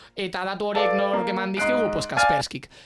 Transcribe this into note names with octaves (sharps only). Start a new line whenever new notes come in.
A4 B4 D5 F5 D6
A#3
G#2 D#5 F#6 C7 D7
D5 F5 G#5 D6 F6 A6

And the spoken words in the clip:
eta datu horiek nork eman dizkigu, pues Kasperskik.